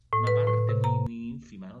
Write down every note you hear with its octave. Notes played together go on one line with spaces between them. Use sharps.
A2
B4
A2
C3
A#5